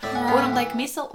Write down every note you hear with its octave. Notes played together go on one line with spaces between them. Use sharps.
A2 D5 E5
F#5 G#5
A2 F5 G5
E5 F#5
E3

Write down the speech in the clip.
Gewoon omdat ik meestal...